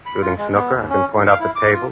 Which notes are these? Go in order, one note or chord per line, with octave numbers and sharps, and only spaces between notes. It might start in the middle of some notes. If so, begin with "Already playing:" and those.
B5
F4
G#3
B3
D#2
C#4
A2
F5
E4
D6
F4